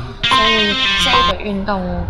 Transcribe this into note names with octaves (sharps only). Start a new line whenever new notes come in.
A#3
C4 C6
D#4
D#4
C4
G3
F3
C6